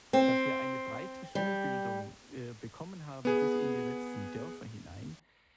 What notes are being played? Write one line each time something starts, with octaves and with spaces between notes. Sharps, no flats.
C4
G3
B3 G#4